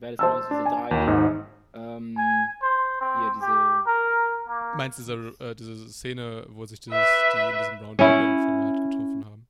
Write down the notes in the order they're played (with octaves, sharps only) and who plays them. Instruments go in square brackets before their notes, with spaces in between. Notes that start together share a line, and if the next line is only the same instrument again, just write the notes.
[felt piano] C5 A5 E6
[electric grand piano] D4
[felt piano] G#5
[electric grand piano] D#2 D#3
G#1 G#2 D#4
[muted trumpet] G#5
C5
C4
G4
A#4
A#3
[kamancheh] B4 E5
[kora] C#4 E4